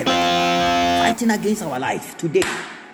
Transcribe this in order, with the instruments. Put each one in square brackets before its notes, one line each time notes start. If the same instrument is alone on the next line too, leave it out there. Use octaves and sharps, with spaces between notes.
[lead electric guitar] C4 F4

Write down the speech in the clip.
fighting against our life today,